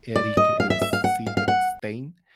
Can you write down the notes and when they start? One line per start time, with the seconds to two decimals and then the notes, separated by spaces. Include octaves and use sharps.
0.15 D5
0.37 D#5
0.60 F5
0.70 E5
0.82 E5
0.93 F5
1.04 F#5
1.26 F5
1.37 F5
1.48 F#5